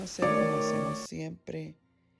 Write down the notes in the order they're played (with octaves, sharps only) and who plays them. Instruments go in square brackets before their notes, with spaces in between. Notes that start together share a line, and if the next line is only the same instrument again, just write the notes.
[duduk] D#3 [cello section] A3 [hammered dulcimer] C#5 [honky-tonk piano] D5